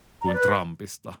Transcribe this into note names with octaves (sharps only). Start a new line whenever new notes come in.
A#5
D5
B4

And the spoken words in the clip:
kuin Trumpista.